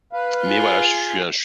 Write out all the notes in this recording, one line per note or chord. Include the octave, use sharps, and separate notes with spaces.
B4 F5
F4 G#4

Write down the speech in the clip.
mais voilà, je suis un,